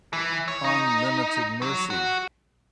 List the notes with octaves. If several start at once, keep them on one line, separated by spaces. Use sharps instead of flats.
E3
C#5
D#4
F#3
F#4